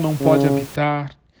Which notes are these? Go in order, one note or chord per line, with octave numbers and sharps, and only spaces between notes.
C#3